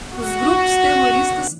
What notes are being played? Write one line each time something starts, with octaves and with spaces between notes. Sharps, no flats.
F#4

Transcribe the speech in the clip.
os grupos terroristas